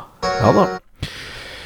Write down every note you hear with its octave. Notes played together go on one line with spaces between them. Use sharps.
F#3 A#4 C#5
F#3